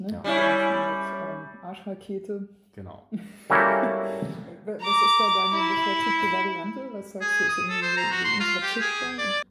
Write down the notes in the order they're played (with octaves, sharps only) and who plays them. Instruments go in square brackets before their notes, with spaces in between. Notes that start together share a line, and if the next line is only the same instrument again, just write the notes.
[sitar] G3 C#4 E4
[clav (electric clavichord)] G3 A#3 C#4 E4 F#4 A4
[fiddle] A#5 D6
E4
[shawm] G#4
D#6
A4
C5
A#5
F#4
C6
F4
G4
G#4
D5